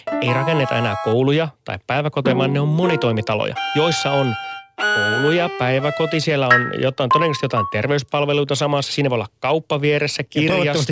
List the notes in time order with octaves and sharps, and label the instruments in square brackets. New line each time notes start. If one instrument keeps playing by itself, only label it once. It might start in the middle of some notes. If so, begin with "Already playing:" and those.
[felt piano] D4 E5
[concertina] E4 G#5 [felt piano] C6
[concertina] E5 G#5 C#6
[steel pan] F#3 A3 B3 F#4
F4 A#4
[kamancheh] G5 F6
G#3 F#6
G4
E5
[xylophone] E6 G6 G#6 A#6
C6
C#6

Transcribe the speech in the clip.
ei rakenneta enää kouluja tai päiväkoteja, vaan ne on monitoimitaloja, joissa on kouluja, päiväkoti, siellä on jotain, todennäköisesti jotain terveyspalveluita samassa, siinä voi olla kauppa vieressä, kirjasto.